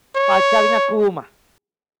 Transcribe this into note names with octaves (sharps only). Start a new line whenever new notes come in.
C#5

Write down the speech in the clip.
pacarnya ke rumah.